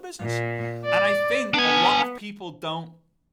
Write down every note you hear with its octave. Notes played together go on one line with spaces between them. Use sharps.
A#2
D5
B3 D4 G#5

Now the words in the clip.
business. And I think a lot of people don't